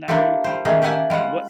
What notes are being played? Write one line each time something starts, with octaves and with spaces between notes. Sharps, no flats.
A#3 D4 E4 F4 G4 A4
G3 C5
D#3 A3 C#4 D#4 G#4
A#3 G4 E5 F#5 G#5 A5
G3 G#3 F4 F#5